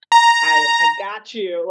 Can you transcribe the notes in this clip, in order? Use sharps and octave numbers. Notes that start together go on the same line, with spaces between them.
A#5